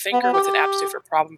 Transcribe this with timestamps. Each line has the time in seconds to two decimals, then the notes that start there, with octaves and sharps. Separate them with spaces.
0.12 B3
0.23 B3
0.33 G4
0.44 G4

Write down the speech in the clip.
thinker with an aptitude for problem